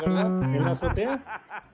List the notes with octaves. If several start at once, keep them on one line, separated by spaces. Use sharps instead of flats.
F#3
C3
D1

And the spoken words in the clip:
¿verdad? ¿En la azotea?